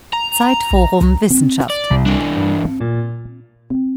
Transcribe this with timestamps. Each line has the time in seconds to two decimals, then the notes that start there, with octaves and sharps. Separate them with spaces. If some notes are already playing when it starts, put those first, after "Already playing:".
0.13 A#5
1.70 D5
2.06 E3 D4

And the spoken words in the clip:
Zeitforum Wissenschaft.